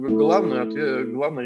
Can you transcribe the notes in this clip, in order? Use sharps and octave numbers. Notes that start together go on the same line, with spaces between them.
A3 E4